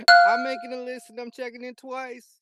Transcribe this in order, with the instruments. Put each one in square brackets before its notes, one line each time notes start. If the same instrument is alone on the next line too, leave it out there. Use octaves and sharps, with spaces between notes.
[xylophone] F5 F6 F#6